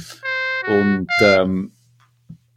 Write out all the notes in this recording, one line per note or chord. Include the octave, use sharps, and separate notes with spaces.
C5
F#4
F5